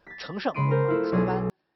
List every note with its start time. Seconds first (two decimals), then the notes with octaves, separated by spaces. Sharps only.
0.07 A6 B6
0.54 C#3 G#3 B5 C6 D7 D#7
0.71 A#4 C5
0.88 A3 E4 F4
1.12 B1 F#3 G#4